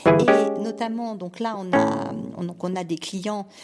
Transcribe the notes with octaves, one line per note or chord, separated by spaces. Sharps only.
G1 E3 E4 G#4 G#5
G#3 C#4 G4
A2 C#4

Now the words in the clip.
et notamment, donc là on a, on, on a des clients